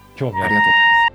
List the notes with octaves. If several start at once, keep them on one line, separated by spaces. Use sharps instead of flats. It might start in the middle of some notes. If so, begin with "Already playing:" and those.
A#5